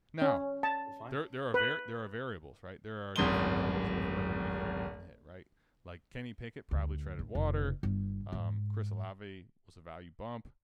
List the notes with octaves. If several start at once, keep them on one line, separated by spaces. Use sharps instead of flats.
C#4
A5
B4
D1 G#1 F#2 C6 D#6 G7
D2
D1
F1
G1
G#2